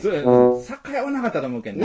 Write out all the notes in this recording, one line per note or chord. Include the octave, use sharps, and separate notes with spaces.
B2